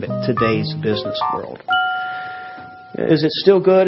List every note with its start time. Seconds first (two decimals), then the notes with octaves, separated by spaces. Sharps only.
0.07 B2 G3 D#5
0.37 C#2 B2 D6 D#6 A6
0.53 D#3
0.90 F#4 C5
1.05 D#5
1.21 F#5 A5 A#5 C6 D6
1.68 F#5 F6 F#7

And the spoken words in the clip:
today's business world? Is it still good?